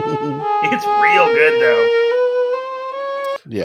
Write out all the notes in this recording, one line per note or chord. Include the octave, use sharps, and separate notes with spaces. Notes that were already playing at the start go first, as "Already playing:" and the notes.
Already playing: A4
G#4
G#4
A#4
B4
C5
C#5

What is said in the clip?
It's real good though. yeah.